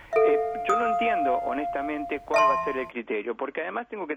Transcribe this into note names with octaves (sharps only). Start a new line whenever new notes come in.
A4 E5 F5
D#6
E5 A5 C6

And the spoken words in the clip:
eh, yo no entiendo honestamente cuál va a ser el criterio, porque además tengo que